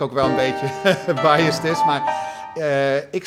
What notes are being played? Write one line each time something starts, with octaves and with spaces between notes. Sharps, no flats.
D#4 G4 A#4 D5
D4 D5 E5
A1 C3 C5
D5 A5 D6
D#5 G5 A#5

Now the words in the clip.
ook wel een beetje biased is. Maar ik